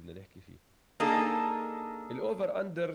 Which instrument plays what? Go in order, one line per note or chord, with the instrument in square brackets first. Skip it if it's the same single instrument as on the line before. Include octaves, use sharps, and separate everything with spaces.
[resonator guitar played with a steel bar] A#3 D4 D#4 G#4 A4